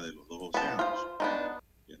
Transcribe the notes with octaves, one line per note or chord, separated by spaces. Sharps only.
B3 A5
F4 C5
B3 D4 D#4